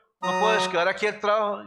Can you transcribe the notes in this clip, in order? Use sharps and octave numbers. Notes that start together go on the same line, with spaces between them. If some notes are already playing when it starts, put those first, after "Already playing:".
F#3 A#5 D#6